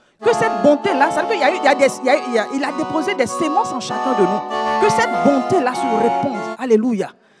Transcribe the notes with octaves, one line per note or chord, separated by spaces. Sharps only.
A3 D4 F4 G#4
G#3 C#4 F4 A4
G#3 B3 D4 F#4
B3 F#4 G#4
F#3 B3 F#4 B4
B4
B3 F#4 C#5
G#3 B3 D4 F#4 D5
A3 D4 F#4 D5
D5
F5
G#3 B3 F4
F#3 C#4 F4 F#5
A3 F4 F5